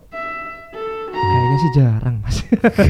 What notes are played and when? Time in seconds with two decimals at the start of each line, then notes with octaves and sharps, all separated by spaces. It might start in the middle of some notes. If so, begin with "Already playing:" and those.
0.13 E5
0.75 A4
1.12 F#4 A#5